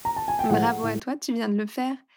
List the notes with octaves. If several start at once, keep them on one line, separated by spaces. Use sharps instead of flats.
A#5
A5
G#5
G5
A2 F3 G#3 F#5
A2